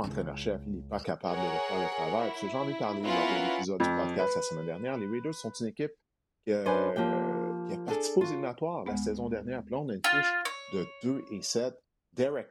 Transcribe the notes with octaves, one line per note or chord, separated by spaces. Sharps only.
C#2 E4
G#4 A#4 C#5 F#5
E4
B3 C#4 E4 F4 A#4 F#5
F2
B4
F#2 D4 B4 C5 G#5
F3 A#3 G4 G5
D4 G#4 A4
F4 F#4
D2 G#3 B3
F4
C#5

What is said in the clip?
entraîneur-chef, il n'est pas capable de faire le travail. Parce j'en ai parlé lors de l'épisode du podcast la semaine dernière. Les Raiders sont une équipe qui, qui a participé aux éliminatoires la saison dernière. Puis là, on a une fiche de 2 et 7. Derek